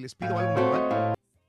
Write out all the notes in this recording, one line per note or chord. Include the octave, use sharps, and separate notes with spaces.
A2 F5
C#5
A3 C4 F#4 C5
D#5
A2 F5